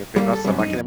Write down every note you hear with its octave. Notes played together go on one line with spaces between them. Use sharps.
G3 G#3 A#3
A4
F#2 C3 G3
D#4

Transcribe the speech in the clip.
Eu falei, nossa, a máquina é Uhum.